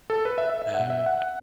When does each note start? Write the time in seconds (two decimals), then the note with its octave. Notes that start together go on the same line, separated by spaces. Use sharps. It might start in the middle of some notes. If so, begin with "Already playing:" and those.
0.10 A4
0.25 B4
0.38 E5
0.50 E5
0.62 E5
0.74 F#5
0.90 E5
1.06 F#5